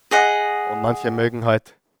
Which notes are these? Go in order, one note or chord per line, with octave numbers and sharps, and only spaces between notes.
G#4 D#5 F#5